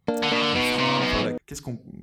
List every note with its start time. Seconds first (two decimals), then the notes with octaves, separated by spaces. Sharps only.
0.08 A#3 D4
0.23 D3
0.32 B2 A#3 D4
0.41 D3
0.55 B2 B3 D#4
0.79 A#2
1.02 F#2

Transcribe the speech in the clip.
des freins? Enfin voilà, qu'est-ce qu'on